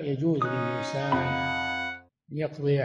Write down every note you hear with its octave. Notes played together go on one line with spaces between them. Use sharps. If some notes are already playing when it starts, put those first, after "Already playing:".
C#4 D#4 D#6 F#6
F2 F5 F#5 B5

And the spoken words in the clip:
يجوز للإنسان يقضي